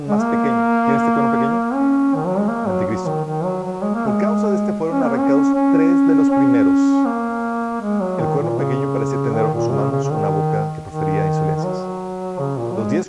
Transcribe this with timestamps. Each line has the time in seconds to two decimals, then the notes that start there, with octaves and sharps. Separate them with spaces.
0.08 G#3
0.21 A#3
1.73 C#4
2.15 D#3
2.26 F#3
2.38 G#3
2.48 A#3
2.67 F#3
2.86 F#3
3.06 D#3
3.25 D#3
3.44 F#3
3.64 F#3
3.82 G#3
3.95 A#3
4.08 G#3
4.91 C#4
5.04 A#3
5.17 C#4
5.54 C#4
6.30 C#4
7.06 A#3
7.82 G#3
8.01 F#3
8.20 D#3
8.39 A#2
8.59 C#3
9.34 D#3
9.54 A#2
9.72 C#3
9.92 C#3
10.04 C#3
10.10 D#3
10.86 D#3
11.56 D#3
11.63 F#3
12.39 C#3
12.58 A#2
12.72 F#3
12.78 G#3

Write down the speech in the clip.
más pequeño. ¿Quién es este cuerno pequeño? El anticristo. Por causa de este fueron arrancados tres de los primeros. El cuerno pequeño parecía tener ojos humanos, una boca que prefería insolencias. Los diez